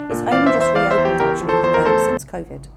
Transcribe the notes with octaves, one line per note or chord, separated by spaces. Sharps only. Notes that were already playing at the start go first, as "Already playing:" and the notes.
Already playing: D4
A#2
E3 D5 F5
C5 E5
E2
C5 E5
E2 D5 F5
C5 E5
E2
G4
E2 G4 A#4
F3
A4 C5
E2 C5
A#4
A3 A4 C5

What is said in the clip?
It's only just reopened actually um, since COVID.